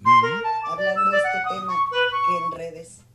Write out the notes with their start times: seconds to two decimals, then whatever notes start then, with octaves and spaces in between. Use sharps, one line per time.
0.05 C6
0.22 A#4
0.44 A5
0.63 D6
0.77 D5
0.96 E6
1.11 D5
1.24 F#5
1.45 D#6
1.68 C#6
1.91 B4
2.12 C#6